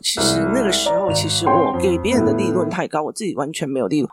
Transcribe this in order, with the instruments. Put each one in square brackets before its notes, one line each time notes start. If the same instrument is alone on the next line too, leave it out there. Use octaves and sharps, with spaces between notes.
[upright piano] C2 G#3
D5 A#5
G#1 F7
C4 C#5 G5 C6
F2
A2 A3 B3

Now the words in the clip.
其实那个时候，其实我给别人的利润太高，我自己完全没有利润。